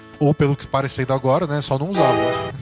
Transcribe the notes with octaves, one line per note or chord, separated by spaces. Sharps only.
E3 G4 G#4 D#5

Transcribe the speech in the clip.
Ou pelo que parecendo agora, né? Só não usava.